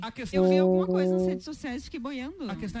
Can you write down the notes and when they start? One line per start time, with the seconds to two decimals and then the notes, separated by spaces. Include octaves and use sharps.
0.35 F#3
0.87 F#3